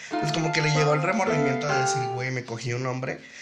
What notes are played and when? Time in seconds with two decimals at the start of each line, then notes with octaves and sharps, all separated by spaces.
0.11 A3 D#4 F4
0.43 F5 A5
0.75 C4 D#6
1.27 B3 A4 E5
1.69 G#3 G4 G5 F6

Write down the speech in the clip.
Entonces, como que le llegó el remordimiento de decir, güey, me cogí un hombre.